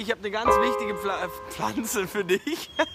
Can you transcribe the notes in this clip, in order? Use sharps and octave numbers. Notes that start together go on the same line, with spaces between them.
G#4 C5 B5 D6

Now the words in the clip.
Ich habe eine ganz wichtige Pfla äh, Pflanze für dich.